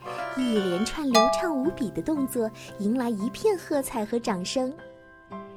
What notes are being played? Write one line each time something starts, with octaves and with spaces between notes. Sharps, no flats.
B2 F#3 F4 D5
E4 F5 F6 D7
B3 D4 C#7 F7 G7
A2 F#4 F#6 A6 F#7
F#4 A4
E5 G#5 D6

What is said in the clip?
一连串流畅无比的动作迎来一片喝彩和掌声。